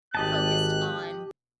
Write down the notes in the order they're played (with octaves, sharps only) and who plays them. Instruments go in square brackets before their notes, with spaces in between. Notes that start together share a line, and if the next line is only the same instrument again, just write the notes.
[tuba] G#1 [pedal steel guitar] G4 D#5 A5 [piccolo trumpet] F#6